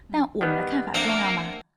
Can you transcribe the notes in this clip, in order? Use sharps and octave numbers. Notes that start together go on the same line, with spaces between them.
D#3 G3 B3
A#3 C4 D4 E5 F#5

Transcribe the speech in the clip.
但我们的看法重要吗？